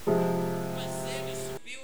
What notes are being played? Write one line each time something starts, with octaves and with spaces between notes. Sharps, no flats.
C3 F3 G#3